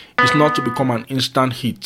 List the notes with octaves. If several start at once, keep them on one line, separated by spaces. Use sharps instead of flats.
B3